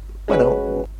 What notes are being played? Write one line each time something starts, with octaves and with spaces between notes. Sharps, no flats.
G#3 C#4 F#4 B4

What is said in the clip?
bueno,